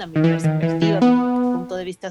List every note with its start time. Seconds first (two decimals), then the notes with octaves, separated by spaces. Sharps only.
0.16 D#3
0.24 E3
0.44 D#3
0.63 E3
0.82 E3
1.02 B3